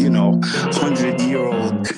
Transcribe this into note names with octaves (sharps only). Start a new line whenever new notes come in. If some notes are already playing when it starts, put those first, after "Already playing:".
Already playing: A#2 F3
F2 C#3 F#3 A4
A#4
B4
C5
C5
C#5
C5
G#2 D#3 G3 C#5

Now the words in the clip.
you know, hundred year old